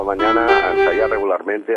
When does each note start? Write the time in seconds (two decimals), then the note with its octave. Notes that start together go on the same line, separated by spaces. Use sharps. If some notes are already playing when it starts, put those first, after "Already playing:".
0.19 E4
0.48 G4
0.77 G4